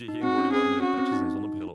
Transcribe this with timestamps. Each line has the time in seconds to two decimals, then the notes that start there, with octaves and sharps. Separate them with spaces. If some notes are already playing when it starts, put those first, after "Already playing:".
0.08 D#4
0.23 C4 F#4
0.38 C#4
0.52 C4 G#4
0.82 C#4 F#4
0.98 C4
1.12 D#4